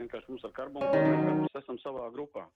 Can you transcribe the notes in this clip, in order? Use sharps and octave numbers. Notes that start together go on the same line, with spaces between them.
C#4
D#3
F#3